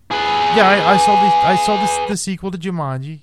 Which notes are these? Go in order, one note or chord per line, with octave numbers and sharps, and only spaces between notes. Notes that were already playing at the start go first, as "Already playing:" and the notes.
G#4 B4